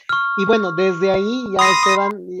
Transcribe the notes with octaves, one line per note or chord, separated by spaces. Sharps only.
C#6 F6
B5 C6 D#6 A#6 C7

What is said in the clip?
Y bueno, desde ahí ya Esteban